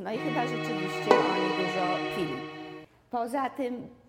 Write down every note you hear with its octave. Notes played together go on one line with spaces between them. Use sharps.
D#3 F#4
B4